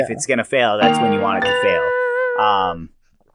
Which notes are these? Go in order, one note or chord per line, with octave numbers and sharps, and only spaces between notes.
D#3 A#3 F7
B4 A6 F7